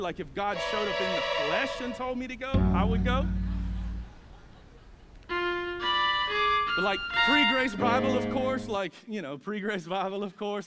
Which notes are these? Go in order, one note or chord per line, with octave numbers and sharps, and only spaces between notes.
B4 C#5 D5 E5 A#5 B5
A1 F#2
F4
D5 B5
G#4 D6
F6
F5 A#5
G#2 A#3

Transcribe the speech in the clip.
Like if God showed up in the flesh and told me to go, I would go. but like pre-grace Bible, of course, like you know, pre-grace Bible, of course.